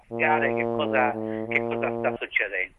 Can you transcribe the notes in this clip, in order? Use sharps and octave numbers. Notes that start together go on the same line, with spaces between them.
A#2
A2
A2
A#2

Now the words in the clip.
spiegare che cosa, che cosa sta succedendo.